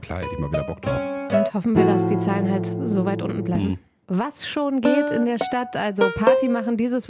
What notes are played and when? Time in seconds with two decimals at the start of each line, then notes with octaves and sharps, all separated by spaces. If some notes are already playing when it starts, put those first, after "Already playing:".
0.22 B4
0.54 D#5
0.83 C4 C#4
1.30 B3 C#5 E5
1.75 A2 F3 A3 E4 F#4
4.85 D4
5.41 F#5
6.01 A#4
6.27 C5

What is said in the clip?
klar, hätte ich mal wieder Bock drauf. Und hoffen wir, dass die Zahlen halt so weit unten bleiben. Mhm. Was schon geht in der Stadt, also Party machen dieses